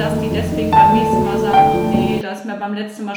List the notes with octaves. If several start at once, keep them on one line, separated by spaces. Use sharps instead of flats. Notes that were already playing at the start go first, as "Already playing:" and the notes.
Already playing: F2 D#3 D#4
A3
F2
D#4
D#3 A5
A3
D2
A3
D3 G5
F3
D2